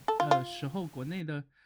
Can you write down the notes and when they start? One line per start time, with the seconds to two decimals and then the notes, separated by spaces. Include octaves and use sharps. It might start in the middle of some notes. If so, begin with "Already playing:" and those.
0.08 A4
0.20 F4
0.31 F4